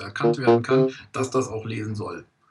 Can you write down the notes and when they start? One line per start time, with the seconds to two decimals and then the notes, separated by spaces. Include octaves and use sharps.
0.23 A#2
0.47 A#2
0.70 C3
1.19 C3
1.34 C3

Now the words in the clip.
erkannt werden kann, dass das auch lesen soll.